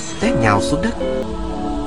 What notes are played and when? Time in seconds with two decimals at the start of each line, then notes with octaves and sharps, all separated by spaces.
0.25 A#3 C#4 F4 C#5
1.00 C4 G4 C5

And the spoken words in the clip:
Té nhào xuống đất.